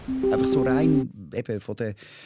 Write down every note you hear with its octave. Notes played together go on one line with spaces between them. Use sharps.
C4
G4
C4
G4
C4
C4